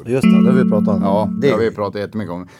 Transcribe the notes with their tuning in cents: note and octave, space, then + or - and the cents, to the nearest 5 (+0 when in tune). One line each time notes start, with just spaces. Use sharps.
F#3 +0 A3 -5